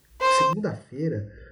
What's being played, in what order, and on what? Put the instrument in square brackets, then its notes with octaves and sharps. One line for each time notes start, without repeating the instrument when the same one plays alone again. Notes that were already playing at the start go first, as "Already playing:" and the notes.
[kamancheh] C5